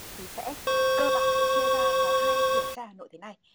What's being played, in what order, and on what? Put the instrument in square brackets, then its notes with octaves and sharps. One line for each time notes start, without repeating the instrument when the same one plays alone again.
[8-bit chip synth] C5 C#6